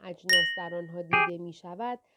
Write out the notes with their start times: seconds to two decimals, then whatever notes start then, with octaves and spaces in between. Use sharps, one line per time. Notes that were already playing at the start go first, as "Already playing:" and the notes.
0.29 A#6 F#7
1.13 G4 G#4